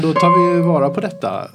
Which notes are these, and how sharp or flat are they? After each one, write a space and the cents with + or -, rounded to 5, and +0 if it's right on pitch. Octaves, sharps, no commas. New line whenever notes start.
C#5 +0 C6 +0